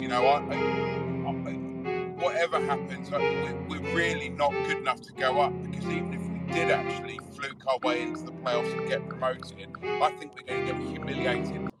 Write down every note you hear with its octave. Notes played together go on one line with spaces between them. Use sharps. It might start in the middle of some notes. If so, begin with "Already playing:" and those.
Already playing: F2 C3 E3 G3
G#4 A#4
G#4 A#4
F#4 G#4
F#4 G#4
F2 C#3 F#3 G4 A4
G#4 A#4
A4 B4
G4 A4
F2 C#3 F3 G#3 F#4 G#4
F4 G4
F4 G4
F2 C3 E3 G3 D#4 F4
G4 A4
F#4 G#4
E2 C3 D#3 G3 F4 G4
E4 F#4